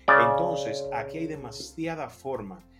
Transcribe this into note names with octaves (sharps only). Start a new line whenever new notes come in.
C#3 D5